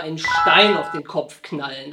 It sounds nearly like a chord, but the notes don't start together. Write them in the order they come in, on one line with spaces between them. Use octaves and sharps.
B6 B5 F#6 G#5 E6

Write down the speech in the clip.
einen Stein auf den Kopf knallen.